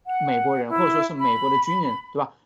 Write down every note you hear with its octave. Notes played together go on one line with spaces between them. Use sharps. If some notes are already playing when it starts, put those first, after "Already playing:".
F#5
E4
B5